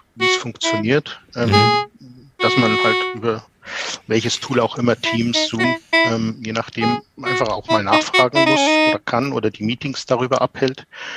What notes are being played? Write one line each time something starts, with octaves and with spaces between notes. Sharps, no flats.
F#4
E4
G#4
F#4
E4
D#4
F#4
E4
E4
G#4
F#4
E4
D#4
F#4
E4
D#4
C#4
D#4